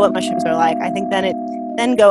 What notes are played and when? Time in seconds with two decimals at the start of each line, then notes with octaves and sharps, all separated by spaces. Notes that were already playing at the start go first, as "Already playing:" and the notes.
Already playing: G#3 B3 D#4 F#4 E5
0.25 F5
1.69 B3 D4 F4 D#5